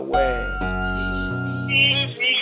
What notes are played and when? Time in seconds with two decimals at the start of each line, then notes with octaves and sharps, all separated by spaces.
0.13 F#1 F#5 F6
0.61 F#2
1.31 B2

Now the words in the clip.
word. teach me Teach me